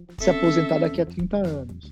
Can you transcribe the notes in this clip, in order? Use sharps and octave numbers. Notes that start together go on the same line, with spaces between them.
C4 C#4 A4 E5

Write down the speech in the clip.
se aposentar daqui a 30 anos.